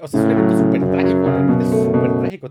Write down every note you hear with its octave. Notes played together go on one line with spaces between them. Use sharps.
A2 C#3
F#3
C#3
F#2 C#3
F#3
C#3
F#2 B2
A3
B2